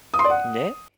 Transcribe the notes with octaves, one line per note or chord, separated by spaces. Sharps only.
D#6
C6
D5
F#5